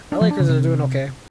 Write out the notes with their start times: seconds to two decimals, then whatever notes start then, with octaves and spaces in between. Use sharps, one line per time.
0.12 D4
0.21 F3
0.31 D4
0.40 C#3
0.49 C3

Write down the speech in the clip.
My Lakers are doing okay.